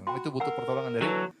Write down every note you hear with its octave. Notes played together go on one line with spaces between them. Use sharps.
F#4 G5 B5 C6
A#4 F#5 A#5 E6
D3 E3 F#3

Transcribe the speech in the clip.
Itu butuh pertolongan dari